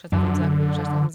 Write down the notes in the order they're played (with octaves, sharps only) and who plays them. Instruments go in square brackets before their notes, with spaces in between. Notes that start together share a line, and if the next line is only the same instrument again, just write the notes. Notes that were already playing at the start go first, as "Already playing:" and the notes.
[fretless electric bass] F#2 [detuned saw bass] D3